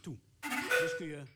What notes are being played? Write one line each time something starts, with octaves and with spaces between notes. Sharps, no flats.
D4
B3
D4
F#4
B4